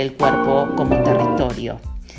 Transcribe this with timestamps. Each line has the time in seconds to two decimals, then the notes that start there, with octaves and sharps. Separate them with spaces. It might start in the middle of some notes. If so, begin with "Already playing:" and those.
0.22 A#1 G5 C#6 F#6
0.68 C2
0.91 B2 D5 E7
1.05 D2 G4 D5 C6
1.19 D#2 F5 B5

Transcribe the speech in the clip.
el cuerpo como territorio.